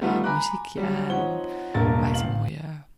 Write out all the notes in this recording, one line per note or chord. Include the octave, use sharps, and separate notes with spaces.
G3 A3 B3 D#4 F4
G#5 A#5 B5 D6 F#6
F#3 G3
F3 C4 D#4 C#5 F#5 G7
E1 G2 A#3 A#4 A6
A1 F5 F#7